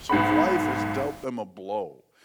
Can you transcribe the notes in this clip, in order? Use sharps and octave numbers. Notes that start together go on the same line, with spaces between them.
B1 G#2 F#5 B5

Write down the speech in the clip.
So if life has dealt them a blow,